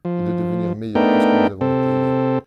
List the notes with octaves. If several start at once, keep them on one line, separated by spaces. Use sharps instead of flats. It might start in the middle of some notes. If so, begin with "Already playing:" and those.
F3
A3 B3 D4 D#4 A#4 G5
C3 C4 A4